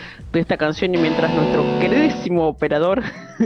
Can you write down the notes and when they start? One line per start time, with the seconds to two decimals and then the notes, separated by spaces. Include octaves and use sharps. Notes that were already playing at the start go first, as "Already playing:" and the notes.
0.96 D2 B3
1.39 F#3